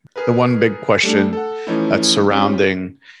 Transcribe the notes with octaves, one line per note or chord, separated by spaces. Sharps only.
G#4 A#4 B4
G3 A3 D4 G#4
A4 F#5
E3 F3 A3 C#4 D#4 E4
G3 C4 C#4 F4 G4 G#4